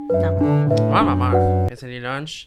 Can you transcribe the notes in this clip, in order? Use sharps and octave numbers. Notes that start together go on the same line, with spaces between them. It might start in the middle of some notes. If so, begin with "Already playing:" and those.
Already playing: D4
F#2 B4 E5
D3 D4
A2 B4 E5
F#2 D4
F#4 B4 D5 F#5